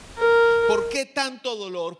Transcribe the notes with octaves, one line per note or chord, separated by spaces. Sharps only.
A#4